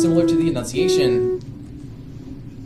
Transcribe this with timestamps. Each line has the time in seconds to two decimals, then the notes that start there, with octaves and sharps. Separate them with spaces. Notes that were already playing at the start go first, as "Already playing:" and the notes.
Already playing: E4
0.75 F#4